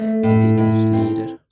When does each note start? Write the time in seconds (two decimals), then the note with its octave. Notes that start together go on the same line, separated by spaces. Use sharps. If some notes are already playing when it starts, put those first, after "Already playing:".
Already playing: A3
0.23 A2
0.57 A2
0.93 C4